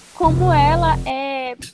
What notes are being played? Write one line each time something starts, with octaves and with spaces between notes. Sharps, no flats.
F1 C3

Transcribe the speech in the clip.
Como ela é